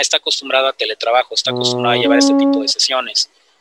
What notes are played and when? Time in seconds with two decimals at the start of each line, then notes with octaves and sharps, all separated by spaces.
1.48 B2
2.04 C#4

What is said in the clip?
está acostumbrado a teletrabajo, está acostumbrado a llevar este tipo de sesiones.